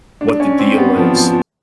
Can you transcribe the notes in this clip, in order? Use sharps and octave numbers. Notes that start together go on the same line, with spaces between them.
D4
C#4
C4
B3
F3
F3